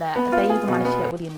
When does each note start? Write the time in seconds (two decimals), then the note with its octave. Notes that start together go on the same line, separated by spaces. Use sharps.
0.16 B3
0.32 F4
0.50 G#4
0.68 B2
0.85 B3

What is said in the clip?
uh, they even managed to get William